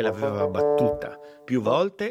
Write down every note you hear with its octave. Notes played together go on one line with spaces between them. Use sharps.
A2
C#3
D3
D3
E3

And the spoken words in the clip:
l'aveva battuta più volte